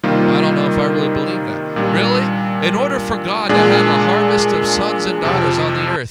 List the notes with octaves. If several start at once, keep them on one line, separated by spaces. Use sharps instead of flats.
C3 D#3 G3 A#3 F4
A#2 G3 D4
A#2 G#3 D4 G#4
F2 C3 F3